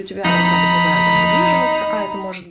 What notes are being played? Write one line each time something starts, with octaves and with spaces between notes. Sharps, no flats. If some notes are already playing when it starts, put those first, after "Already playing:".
F2 D#4 A#5 B5